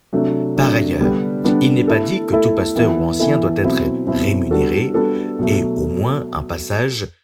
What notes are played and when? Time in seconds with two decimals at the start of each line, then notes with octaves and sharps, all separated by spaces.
0.13 C3 F#3 A3 D4
0.57 C3 F#3 A3 D4
1.01 D3 G3 B3 D4 G4
1.44 D3 G3 B3 D4 G4
1.88 A3 E4 A4
2.32 A3 E4 A4
2.76 E3 B3 E4 A4
3.19 E3 B3 E4 A4
3.63 B2 F#3 C4 E4
4.07 B2 F#3 C4 E4
4.51 G3 B3 D4 F#4 A4
4.94 G3 B3 D4 F#4 A4
5.39 B2 F#3 A3